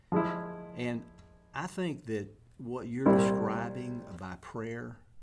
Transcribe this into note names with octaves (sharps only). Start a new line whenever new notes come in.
F3 G#3 E4
C2 A#2 G3 C4 E4